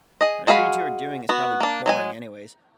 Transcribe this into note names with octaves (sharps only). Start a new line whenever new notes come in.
G#4 D#5
G#3 F#4 G#4 F5 B5
B3 F#4
A#3 D4
F#3 G#3 G#5